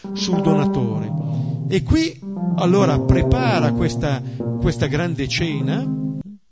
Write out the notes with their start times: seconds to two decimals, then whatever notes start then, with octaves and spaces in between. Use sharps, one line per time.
0.04 G3
0.18 G#3
0.33 G3
0.47 G3
0.91 D#3
1.05 C#3
1.20 A#2
1.34 C3
2.22 G3
2.36 F3
2.51 D#3
2.66 C3
2.81 C3
2.94 A#2
3.10 C3
3.24 C3
3.38 A#2
3.52 A#2
3.96 C3
4.40 A#2
4.84 C3
5.27 C#3
5.38 D#3
5.49 G#3
5.61 C4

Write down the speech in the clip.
sul donatore. E qui allora prepara questa, questa grande cena,